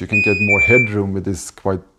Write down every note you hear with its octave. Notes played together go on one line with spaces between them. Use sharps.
D#7
D7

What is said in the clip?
You can get more headroom with this quite